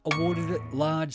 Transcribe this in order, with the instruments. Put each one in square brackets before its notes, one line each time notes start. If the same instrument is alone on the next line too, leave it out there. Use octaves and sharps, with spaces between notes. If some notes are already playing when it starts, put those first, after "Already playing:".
[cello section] E2 A2 [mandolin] C#6